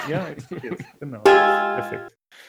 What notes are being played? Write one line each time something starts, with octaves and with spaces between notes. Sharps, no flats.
G#3 F4 G4 E6 G#6